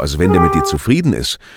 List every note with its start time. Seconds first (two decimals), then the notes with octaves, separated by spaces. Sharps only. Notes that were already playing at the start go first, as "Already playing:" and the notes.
0.23 A#4
0.28 G#4
0.33 G4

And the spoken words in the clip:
Also wenn der mit dir zufrieden ist